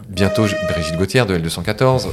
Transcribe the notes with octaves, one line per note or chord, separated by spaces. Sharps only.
D#5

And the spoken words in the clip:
Bientôt, Brigitte Gauthier de L214.